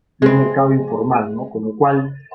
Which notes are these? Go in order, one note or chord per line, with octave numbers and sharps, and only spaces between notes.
G#3 C4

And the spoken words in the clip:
de un mercado informal, ¿no? Con lo cual